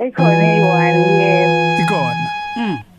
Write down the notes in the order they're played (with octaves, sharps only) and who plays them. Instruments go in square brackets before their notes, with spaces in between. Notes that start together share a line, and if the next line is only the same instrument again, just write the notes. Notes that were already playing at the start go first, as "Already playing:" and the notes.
[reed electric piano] E3 [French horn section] F4 B4 [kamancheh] G#5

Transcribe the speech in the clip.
ikhona i1 yep. ikona mm